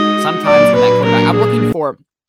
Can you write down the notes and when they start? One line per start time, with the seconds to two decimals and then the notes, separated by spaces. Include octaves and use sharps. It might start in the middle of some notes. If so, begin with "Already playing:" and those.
Already playing: G#3 D#4 F#4 D#5
0.45 A#2 F#3 A#3 D4 F#4 D5
0.75 B4
1.05 A#4
1.33 G#4